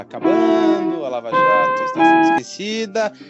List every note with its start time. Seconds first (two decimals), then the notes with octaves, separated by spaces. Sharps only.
0.22 E4 F#4
1.32 C5
1.96 E4 G#5